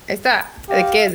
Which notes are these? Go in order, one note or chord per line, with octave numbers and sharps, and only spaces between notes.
G4 F5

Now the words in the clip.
¿Esta de qué es?